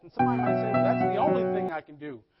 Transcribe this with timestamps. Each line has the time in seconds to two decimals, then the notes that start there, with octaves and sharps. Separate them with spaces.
0.19 B2 G5
0.39 F#5
0.46 F#3 E5
0.73 B2 E5
1.01 F#3 F#5
1.21 G5
1.27 F#3